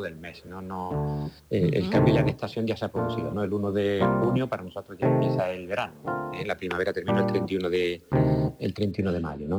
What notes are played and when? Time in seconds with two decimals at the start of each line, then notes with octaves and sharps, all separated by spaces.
0.91 D2 D3 A3
1.93 D2 C3 D#3 A3
2.96 A#2 A3 D4 F4
3.99 C2 C3 G3 A#3 F4
5.02 C3 D#3 A3
6.05 D3 A3 C4 F4 A#4
7.08 A#2 G3 D4 G4
8.12 D2 C3 D#3